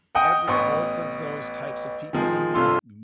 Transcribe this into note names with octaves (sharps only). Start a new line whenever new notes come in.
D#5 F#5 G5 D#6
A1 B3 C#6
D#3 F3 G#3
G1 C3 F4 A4 C6